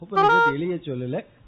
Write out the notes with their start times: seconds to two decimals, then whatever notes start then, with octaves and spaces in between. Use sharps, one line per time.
0.16 G4
0.22 G#4
0.28 A#4